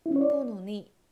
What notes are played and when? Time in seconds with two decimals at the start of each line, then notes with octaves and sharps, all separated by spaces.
0.06 E4
0.11 C#4
0.16 C#5
0.21 D5